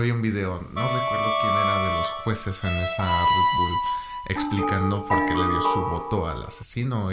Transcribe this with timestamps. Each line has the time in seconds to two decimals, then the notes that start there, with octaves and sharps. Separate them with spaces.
0.77 D5 E5 C#6 D6
2.63 E5
3.01 B5
4.35 D4 A5 E6
4.59 A4 G#5
5.10 D4 A#4 D#5 F5 G#5 B5
5.35 G4 A4 D6
5.64 A#4 G#5 A5 B5 C#6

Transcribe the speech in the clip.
vi un video, no recuerdo quién era de los jueces en esa Red Bull, explicando por qué le dio su voto al asesino